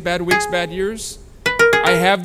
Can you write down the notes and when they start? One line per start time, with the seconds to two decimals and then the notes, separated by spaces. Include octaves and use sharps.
0.31 G#4
1.46 B4
1.59 A#4
1.73 G#4
1.86 A#4